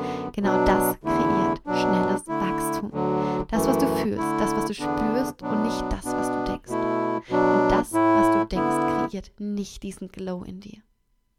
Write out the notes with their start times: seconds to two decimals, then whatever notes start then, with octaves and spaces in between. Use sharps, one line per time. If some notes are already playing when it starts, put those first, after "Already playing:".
Already playing: F#2 D3 B3
0.41 B2 F#3 D4
1.04 E2 D3 A3 E4
1.66 B2 F#3 D4
2.28 D3 A3 E4
2.91 D2 D3 F#3
3.54 F#2 E3 A3
4.17 D3 A3 E4
4.79 E2 D3 B3 D4
5.41 B2 F#3 B3 D4
6.04 B2 B3 D4
6.67 B2 A3 E4
7.29 B2 F#3 D4
7.92 A2 A3 E4
8.55 D3 B3 E4